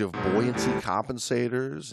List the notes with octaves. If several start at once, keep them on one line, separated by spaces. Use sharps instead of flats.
G#2 B2 F#3
C#3
D2 A2 F3 G3